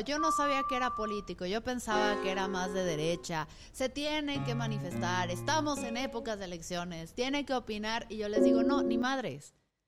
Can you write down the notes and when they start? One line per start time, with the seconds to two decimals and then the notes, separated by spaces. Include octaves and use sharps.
0.18 D6
1.92 C4 F#4 G#4
4.35 C#3
4.91 A#2
5.77 C#4
8.36 C4 F4 F#4 G#4 C#5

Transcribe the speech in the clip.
Yo no sabía que era político, yo pensaba que era más de derecha, se tiene que manifestar, estamos en épocas de elecciones, tiene que opinar, y yo les digo, no, ni madres.